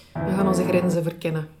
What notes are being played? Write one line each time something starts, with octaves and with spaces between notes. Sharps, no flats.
E2 E3 E4
B3
A3
C#4
A2 F#3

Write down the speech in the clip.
we gaan onze grenzen verkennen.